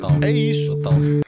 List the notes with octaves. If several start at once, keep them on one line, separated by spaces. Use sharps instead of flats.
D3
D3